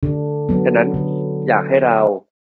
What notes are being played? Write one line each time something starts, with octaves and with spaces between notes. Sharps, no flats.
D3 D4
F#3 B3
D3